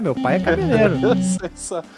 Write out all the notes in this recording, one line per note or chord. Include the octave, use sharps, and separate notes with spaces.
C4
F#3
D#2
E3
C3
C4
F#3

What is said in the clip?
Meu pai é sei, só,